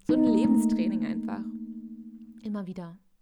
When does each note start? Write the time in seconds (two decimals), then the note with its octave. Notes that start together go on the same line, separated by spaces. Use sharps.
0.09 D#4
0.27 A#3
0.45 A3